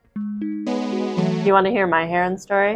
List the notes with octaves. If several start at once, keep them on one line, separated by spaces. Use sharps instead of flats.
G#3
D#4
G#3 B3 C#5
F#4
E3 F#3 A3